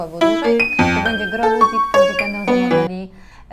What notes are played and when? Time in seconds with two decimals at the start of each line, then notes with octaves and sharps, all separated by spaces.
0.21 E4
0.44 A#3
0.60 D#7
0.79 F2
1.06 G6
1.43 A4
1.61 C#6
1.94 C#5
2.19 D7
2.48 B3
2.71 E3